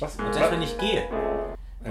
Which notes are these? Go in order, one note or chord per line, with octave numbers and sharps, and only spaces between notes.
G#2 A#3
B4 G#5
C#2 C3 A3 G#4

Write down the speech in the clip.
Was- und selbst was- wenn ich gehe, Ja.